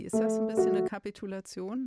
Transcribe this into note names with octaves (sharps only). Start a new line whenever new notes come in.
A3
F#4